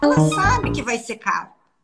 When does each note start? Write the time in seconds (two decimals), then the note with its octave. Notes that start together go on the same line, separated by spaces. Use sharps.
0.02 D4
0.17 D#3
0.32 D#6
0.44 G1
0.63 A#1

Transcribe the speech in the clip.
ela sabe que vai ser caro.